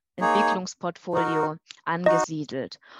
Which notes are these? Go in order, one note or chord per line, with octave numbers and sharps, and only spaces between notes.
A#3 D#4 G#4 C#5
D#4 F#4 A#4
D#4 F#4 D#5